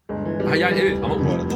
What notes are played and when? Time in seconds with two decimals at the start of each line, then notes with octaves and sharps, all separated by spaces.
0.09 G1 G#3
0.25 E3
0.40 E3 G3
0.56 E3
0.71 E3 G3
0.87 F1
1.02 F1
1.18 F2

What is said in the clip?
Ha yani evet ama Bu umutlu arada.